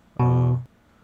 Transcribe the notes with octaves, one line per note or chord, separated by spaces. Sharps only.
B2